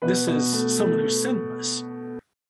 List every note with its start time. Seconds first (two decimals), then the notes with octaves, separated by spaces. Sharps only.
0.02 B2 B4
0.27 B2
0.53 A3
0.79 A3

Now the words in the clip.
This is someone who's sinless.